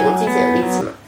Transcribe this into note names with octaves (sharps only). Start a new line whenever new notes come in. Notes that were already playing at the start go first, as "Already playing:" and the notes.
Already playing: F#3 G#5
B3
F#3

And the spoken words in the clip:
举个具体的例子？